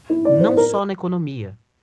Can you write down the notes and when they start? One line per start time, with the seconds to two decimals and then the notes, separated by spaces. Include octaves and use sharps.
0.10 E4
0.25 D5
0.41 C5
0.57 A#4